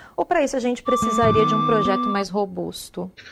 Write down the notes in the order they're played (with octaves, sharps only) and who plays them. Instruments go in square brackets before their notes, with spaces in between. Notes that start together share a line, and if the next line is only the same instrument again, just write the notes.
[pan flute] D6
[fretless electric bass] A3
E1 D2 A2
D#3 B3
B3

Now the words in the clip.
Ou para isso a gente precisaria de um projeto mais robusto?